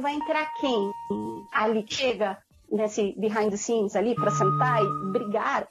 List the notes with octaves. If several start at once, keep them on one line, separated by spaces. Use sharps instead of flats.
A#5
D3 D#6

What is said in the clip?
vai entrar quem? Ali chega nesse behind the scenes ali para sentar e brigar